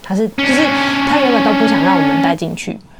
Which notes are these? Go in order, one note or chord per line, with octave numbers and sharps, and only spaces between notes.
C#4 D4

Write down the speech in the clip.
他是就是他原本都不想让我们带进去。